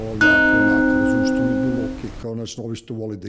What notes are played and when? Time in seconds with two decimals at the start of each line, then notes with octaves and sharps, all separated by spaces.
0.21 C4 D#4 F#6